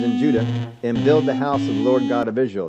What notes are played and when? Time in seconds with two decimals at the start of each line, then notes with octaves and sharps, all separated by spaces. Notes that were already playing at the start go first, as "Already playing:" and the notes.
Already playing: B3
0.37 A#2
0.95 B2 C4
1.53 A2 C#4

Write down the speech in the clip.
in Judah, and build the house of the Lord God of Israel.